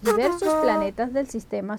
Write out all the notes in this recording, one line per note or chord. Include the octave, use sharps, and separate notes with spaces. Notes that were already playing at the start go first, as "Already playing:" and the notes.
A#4
G#4
G4
F4
D#4